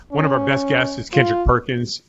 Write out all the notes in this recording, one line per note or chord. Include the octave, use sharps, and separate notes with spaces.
C#4
F4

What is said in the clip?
One of our best guests is Kendrick Perkins.